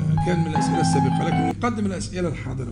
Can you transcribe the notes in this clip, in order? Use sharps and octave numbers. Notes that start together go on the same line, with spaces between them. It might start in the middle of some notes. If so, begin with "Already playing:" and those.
Already playing: F#2 D#3
G#5
G2 E3 A3 C4 G#5
G5
G#5
G5
E3 A3 C4 F#5